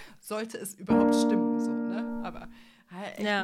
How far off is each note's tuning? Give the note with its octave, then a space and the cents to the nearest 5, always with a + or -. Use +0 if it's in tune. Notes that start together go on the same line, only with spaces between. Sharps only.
A#3 +0 D4 +0